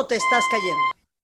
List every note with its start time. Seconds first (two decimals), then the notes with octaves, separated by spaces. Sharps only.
0.21 C6
0.55 C6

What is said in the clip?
o te estás cayendo?